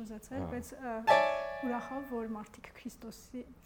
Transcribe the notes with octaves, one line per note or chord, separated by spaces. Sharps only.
C#5 D5 E5 G#5 A5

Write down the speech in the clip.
ուզեցել, բայց ուրախավ որ մարդիկ Քրիստոսի